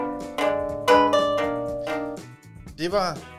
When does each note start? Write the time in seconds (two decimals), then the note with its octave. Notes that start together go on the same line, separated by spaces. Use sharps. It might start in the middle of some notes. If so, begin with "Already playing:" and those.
Already playing: F3 B3 D4
0.38 D3 G#3 D4
0.88 D3 G#3 D4 B4
1.13 D5
1.37 D#3 A#3 D4
1.87 D#3 A#3 D4